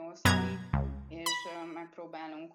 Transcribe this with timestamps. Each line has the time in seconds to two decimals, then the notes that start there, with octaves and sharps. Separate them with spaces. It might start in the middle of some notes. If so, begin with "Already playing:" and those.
0.25 F#2 B2 B3 A#5 G#6
0.73 C#2
1.26 B5